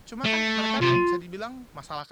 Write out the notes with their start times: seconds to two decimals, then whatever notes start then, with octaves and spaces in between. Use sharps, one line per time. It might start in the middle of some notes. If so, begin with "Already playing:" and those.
0.24 A3
0.81 C3 F4